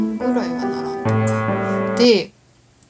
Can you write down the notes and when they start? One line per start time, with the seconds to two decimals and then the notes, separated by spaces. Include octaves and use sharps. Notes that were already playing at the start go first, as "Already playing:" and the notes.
Already playing: E4
0.21 B3
0.62 G4
1.05 A2
1.48 G3